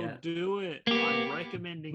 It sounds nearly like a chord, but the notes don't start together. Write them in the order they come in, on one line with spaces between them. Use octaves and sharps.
A#3 G4 B3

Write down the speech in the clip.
it yet. do it. I'm recommending